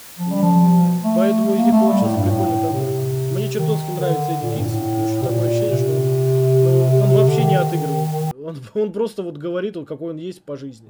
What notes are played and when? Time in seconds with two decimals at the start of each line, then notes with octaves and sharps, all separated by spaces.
0.19 F3
0.31 G3
0.42 F3
1.04 A3
1.45 A3
1.58 A#3
1.72 A3
1.88 G3
2.01 A2
2.17 G2
2.31 A2
2.73 C3
3.57 D#3
4.00 D3
4.42 A#2
4.50 A2
4.58 G2
4.67 A2
5.22 C3
5.27 A#2
5.69 C3
7.18 C3
7.28 D3
7.39 D#3